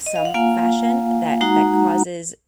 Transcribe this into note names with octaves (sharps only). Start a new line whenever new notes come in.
D#5
F5
F#5
A#3 F4 F5 G#5
G#3 D#4 F#4 F#5 A#5